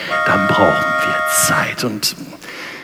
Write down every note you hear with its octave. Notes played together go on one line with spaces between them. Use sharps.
D#5 F5 C#6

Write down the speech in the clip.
dann brauchen wir Zeit. Und